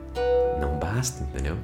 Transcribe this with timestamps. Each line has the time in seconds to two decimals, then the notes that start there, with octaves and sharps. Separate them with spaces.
0.15 B4 F#5 A#5